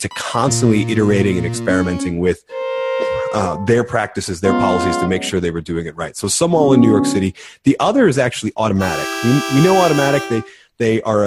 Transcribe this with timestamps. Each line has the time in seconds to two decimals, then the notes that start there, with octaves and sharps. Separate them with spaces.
0.11 B5
0.47 A#2
1.69 C#4
2.50 A#4 C5
3.38 A4
4.44 F#2 G#3 B3 F4
6.55 B2 D3 F#3 B3 C#4
8.78 E4 G4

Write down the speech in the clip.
to constantly iterating and experimenting with uh, their practices, their policies to make sure they were doing it right. So SumAll in New York City. The other is actually Automattic. We we know Automattic. They they are